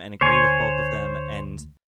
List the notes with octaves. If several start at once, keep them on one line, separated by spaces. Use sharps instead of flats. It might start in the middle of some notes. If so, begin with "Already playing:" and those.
D2 C5 C#5 G#5